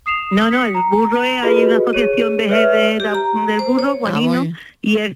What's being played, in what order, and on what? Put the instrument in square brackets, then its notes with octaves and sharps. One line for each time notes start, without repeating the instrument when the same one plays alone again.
[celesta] D#6 C7 E7 F7
B6 C#7
A#5
F4 F#4 G#4 A4 B4 D#5
G#4 C#5 D#7
B4 C#5 D5 E5 F6
[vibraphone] G4
A#5
C5
C#5